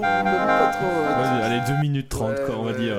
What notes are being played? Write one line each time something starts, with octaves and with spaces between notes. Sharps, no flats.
G2 F5 G5
F5 G5
D#3 G#3 C4
F5 G5
G2
D#3 G#3 C4
G2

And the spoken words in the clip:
même pas trop. euh, Ouais, allez, 2 minutes 30 ouais, quoi, on va ouais, dire.